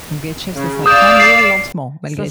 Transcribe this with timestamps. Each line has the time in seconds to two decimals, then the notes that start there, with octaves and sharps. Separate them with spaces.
0.55 C#3
0.86 D5 F5 D#6 E6 G6
1.20 C7